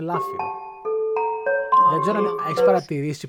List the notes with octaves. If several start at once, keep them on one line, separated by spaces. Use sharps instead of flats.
G4
A5
A4
A#5
C#5
C6
G4
G#4
D6
B4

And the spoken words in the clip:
λάφυρο. Δεν ξέρω αν έχεις παρατηρήσει